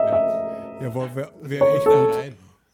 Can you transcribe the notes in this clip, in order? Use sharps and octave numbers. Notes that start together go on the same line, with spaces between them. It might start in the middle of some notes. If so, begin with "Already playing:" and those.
Already playing: D#5 E5
E5
C#5
A4